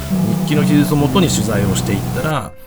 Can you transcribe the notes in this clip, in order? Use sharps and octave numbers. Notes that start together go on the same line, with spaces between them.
D#3 E3 F#3
C3 F#3 D4
E2 C3
B1 E2 B2
G1 F#2 B2 E3